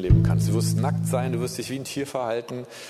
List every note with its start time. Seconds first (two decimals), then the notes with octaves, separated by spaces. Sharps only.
0.10 A2 E3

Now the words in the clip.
leben kannst. Du wirst nackt sein, du wirst dich wie ein Tier verhalten,